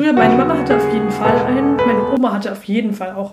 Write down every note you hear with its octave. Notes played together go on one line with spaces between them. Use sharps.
D#2 C#3 F#3 B3 F#4
G#4
E2 B2 G#3 B3 A4
B4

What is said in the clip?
früher, meine Mama hatte auf jeden Fall einen, meine Oma hatte auf jeden Fall auch